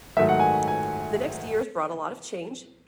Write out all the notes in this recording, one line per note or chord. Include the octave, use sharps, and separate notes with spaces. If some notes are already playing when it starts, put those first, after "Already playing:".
G#2 D#3 F#3 A3 E5
F#5
G#5
G#5